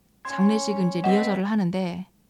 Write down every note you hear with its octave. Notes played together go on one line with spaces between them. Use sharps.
C#4 C6 G#6
C4 B4 D#5 F#5